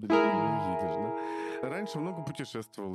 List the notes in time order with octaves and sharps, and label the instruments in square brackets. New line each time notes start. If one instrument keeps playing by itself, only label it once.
[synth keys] E4 G#4 A#4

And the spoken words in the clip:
далеко mm-hmm. не уедешь, да? Раньше много путешествовал,